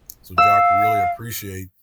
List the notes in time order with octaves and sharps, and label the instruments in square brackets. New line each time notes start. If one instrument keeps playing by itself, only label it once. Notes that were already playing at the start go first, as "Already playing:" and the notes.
[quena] F5 [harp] E6